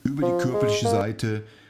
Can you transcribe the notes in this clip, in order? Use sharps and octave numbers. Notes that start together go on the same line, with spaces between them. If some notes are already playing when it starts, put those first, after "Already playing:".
F3
G#3
A#3